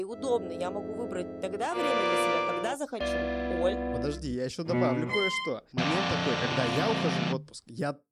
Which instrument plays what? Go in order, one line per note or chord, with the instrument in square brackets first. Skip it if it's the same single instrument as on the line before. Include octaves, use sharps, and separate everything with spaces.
[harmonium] F2 G#2 E5
[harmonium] D#2 A#2 F3 [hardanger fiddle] A#3 B3 [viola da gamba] F4 D5 [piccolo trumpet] D6
[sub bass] C2 [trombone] B3 [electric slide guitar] E4 F4 [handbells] D5
[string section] B2
C6
[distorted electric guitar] F2 D3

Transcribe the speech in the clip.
и удобная. Я могу выбрать тогда время для себя, когда захочу. Оль. Подожди, я еще добавлю кое-что. Момент такой, когда я ухожу в отпуск, я